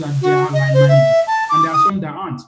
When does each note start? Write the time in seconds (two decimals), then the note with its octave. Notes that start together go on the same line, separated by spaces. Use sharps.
0.22 F#4
0.54 D#5
0.74 C5
0.89 E5
1.27 A5
1.49 D6
1.73 D#6